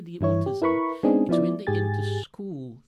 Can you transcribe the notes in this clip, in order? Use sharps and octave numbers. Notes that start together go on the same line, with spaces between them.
G2 E3 E4 C#5
G4
E4 A#4 B4 B5 C#6
G#3 B3 C4 D4 D#4 G#4
F3 B3 E4 D5
G#2 G4 G#4 G#5 A6